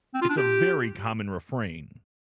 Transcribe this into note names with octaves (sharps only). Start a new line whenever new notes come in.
C4
F4
D4
G4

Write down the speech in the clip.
It's a very common refrain.